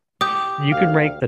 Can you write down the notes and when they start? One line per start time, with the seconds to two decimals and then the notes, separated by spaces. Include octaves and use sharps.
0.21 G4 D#6 G6
0.72 D2 F5